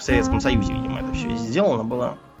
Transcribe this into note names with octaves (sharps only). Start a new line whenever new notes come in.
E2 C#4
F#2
F2 C4
F2 C#4
F#2 C#4
G#2
G2 C4
A2
B2
A#2
C3
D3 C4
D#3
A#3
E3